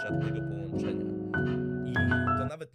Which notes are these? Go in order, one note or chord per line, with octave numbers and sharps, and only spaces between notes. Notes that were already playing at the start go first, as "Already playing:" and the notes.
Already playing: F#6
C#2 C#3 E3
G#1 G#2 F#3
E2 C#3 F#3 F#6
F#1 E2 B2 G#6
F#6
E6